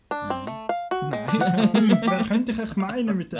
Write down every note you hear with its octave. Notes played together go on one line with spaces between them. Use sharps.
D4
C4
A3
F5
F#4
G#3
D4
F#5
F3
G#4
E5
G4